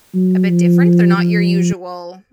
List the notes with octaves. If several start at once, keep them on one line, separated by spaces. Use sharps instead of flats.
F#3
F3
F3